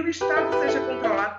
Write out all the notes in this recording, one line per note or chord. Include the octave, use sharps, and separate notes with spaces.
G4 B4
E4 A4
G4 B4
E4 A4
E4